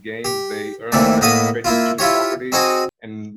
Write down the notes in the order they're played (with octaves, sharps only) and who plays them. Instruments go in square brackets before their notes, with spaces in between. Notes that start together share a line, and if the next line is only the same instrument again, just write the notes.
[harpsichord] G4
D#2 C3 E3 A3 D5
A2 A#3 B3 D#5 D#6
A#3 E4 F4
E4 F4 G4 C#5
C4 D#4 F#4 G#4